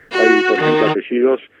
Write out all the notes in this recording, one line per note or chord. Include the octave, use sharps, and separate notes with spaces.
F#4
D#3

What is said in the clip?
hay por ejemplo apellidos,